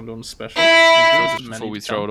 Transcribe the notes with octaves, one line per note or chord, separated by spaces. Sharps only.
E4